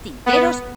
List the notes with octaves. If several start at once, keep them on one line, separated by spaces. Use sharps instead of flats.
B3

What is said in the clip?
tinteros